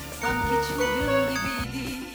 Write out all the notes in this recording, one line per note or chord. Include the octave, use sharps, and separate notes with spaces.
A#4 A#5 D#6 F#6 C#7
A#4
B4 C#6 F#6 C#7 F#7
C#5
D#6 G#6 C#7